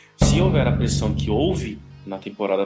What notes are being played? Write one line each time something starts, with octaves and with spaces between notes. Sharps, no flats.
F#1 C#2 D3